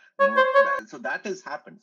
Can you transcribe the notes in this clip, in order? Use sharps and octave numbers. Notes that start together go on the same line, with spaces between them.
C#5
C5
C#5